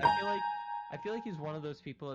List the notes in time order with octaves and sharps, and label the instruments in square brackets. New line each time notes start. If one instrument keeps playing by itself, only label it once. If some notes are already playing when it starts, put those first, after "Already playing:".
[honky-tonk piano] G#5 A#5 G6